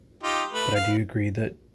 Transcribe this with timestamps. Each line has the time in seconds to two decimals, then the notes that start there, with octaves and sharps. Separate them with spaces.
0.23 D#4 F4 G4
0.52 A3 B4
0.75 F5